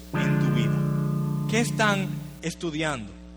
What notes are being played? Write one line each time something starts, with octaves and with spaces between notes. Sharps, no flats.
D3 F3 G#3 D4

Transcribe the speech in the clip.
en tu vida? ¿Qué están estudiando?